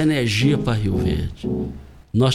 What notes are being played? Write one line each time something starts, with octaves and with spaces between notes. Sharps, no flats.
C3 D#3 G#3
C#2 B2 F#3 A3
C#2 B2 F#3 A3